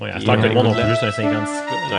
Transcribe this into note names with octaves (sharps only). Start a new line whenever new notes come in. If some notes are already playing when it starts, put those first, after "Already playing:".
A2
E5
D4
A#5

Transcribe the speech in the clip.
Ouais, à heure que euh, le monde écoute-la. plus juste un 56K. là.